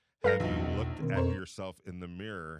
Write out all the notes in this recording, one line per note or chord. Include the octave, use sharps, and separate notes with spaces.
G2 F#3 A4 B4 F5 A#6
A#1 E2 D#3 F3 D#4 F#4
B2 D#5 F#5
B2 D#3 C4 C#4
F2 A#4 C5 C#5